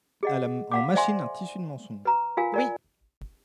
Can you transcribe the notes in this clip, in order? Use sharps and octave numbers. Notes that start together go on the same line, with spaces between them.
G#4 D#5 F#5
F5 F#5 D6
C5 D5 E5 G#5 C6
B4 A#5
F4 A#4 F5 G#5
A#4 D5 G#5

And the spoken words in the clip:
à la m- en machine un tissu de mensonge? Oui.